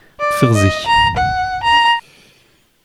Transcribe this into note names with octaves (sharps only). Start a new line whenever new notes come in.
D5
D#5
A#5
F#5
A#5